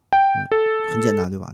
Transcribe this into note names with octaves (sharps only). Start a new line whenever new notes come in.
G5
A4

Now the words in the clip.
嗯，很简单，对吧？